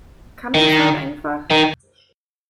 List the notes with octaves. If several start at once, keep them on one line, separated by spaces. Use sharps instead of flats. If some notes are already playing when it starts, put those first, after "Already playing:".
D#3
D#3